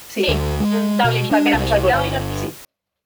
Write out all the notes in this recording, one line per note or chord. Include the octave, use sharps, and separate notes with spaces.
D2
G#3
B2
D4
C2
G1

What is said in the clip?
sí, un tablerito También para me salvó la pintar. vida. Sí.